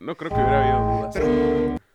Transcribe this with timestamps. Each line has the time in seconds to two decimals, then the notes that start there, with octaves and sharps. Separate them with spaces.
0.31 A1 A2 G#3 G5
1.17 C#2 D3 A3 B3 A#4